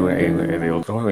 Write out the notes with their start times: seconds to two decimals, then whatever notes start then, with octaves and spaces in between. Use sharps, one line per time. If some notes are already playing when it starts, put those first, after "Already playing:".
Already playing: C#3 D4
0.21 E3
0.61 B3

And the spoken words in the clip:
de otros